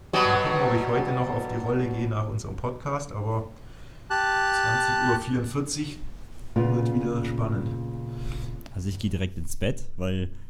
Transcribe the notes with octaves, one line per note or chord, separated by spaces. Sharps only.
B2 F#3 G3
G4 A5 F#6
A#2 C#3 B3 F4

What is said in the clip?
Mal gucken, ob ich heute noch auf die Rolle gehe nach unserem Podcast, aber 20.44 Uhr wird wieder spannend. Also ich gehe direkt ins Bett, weil